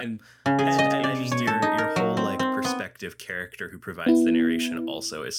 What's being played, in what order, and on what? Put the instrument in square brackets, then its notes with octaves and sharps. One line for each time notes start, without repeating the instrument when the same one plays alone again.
[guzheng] C#3
G#4
D#5
D5
C#5
A4
D#4
A#4
F#3
C4
C4
B3
[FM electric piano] B3 E4